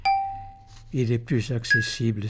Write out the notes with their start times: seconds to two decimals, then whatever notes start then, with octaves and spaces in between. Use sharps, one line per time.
0.05 G5
1.71 G#6